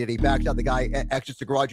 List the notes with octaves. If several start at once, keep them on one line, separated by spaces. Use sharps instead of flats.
D#1 D#4